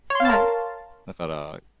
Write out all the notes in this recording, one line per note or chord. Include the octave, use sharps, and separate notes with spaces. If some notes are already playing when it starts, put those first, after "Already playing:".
A#4 C#5 F5 A5 C6